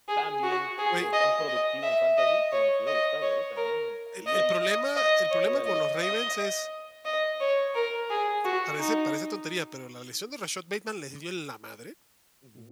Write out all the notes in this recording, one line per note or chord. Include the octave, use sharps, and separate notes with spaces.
G#4
F#4
G#4
D#5
D#5
E5
D#5
C#5
D#5
C#5
A#4
D#5
D#5
D#5
C#5
D#5
D#5
D#5
C#5
A#4
G#4
F#4
D#4